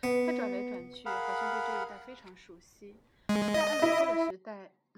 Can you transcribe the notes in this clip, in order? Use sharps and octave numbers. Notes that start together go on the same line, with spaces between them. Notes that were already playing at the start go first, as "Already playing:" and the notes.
B3
G#4 A#4 F5 F#5 B5
G#3
D#5
E4